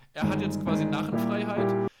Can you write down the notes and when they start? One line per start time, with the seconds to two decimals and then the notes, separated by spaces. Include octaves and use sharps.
0.21 G1 G2 D#3 G#3
0.66 G1 G2 D#3 G#3
1.12 A#2 G3 A#3 E4 G4
1.56 A#2 G3 A#3 E4 G4